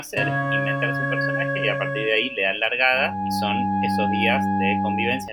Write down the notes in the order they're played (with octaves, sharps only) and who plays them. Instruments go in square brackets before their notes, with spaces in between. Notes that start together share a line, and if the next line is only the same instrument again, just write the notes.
[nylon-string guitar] C#3 [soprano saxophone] C#5 [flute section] G#6
[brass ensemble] G2 G#5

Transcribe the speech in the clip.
hacer, inventarse un personaje y a partir de ahí le dan largada y son esos días de convivencia